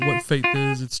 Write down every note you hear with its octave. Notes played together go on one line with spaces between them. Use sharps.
F4
F4
G#4